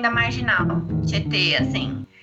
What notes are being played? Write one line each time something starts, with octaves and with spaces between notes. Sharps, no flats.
G1 C2 A#2
B1 G#2 E3 F3
E2 A2 D#3
D3
C2 G#2 C#3 C4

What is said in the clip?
da Marginal, Tietê, assim,